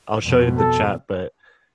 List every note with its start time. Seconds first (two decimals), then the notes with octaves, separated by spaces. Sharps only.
0.22 F2 B2
0.58 A4